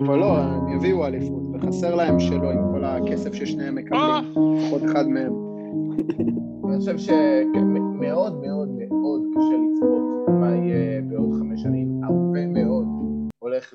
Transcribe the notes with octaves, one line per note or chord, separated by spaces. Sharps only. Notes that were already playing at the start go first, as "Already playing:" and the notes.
Already playing: C#3
F2
F2
C#3
F#3
F2
G1
G#3
D#3
D#3
D#3
D#3
G#3
D#3
A#1
G3
D#4
G3
B3
G3
D#4
D#4
B3
F3
C3
D2
C3
F3
D2
D2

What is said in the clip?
אבל לא, הם יביאו אליפות, וחסר להם שלא עם כל הכסף ששניהם מקבלים, לפחות אחד מהם. אני חושב שמאוד מאוד מאוד קשה לצפות מה יהיה בעוד חמש שנים, הרבה מאוד הולך